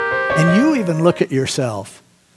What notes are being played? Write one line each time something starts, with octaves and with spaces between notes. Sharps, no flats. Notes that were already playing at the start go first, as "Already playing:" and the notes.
Already playing: G4 A#4
C5
C#5
D#5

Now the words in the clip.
And you even look at yourself,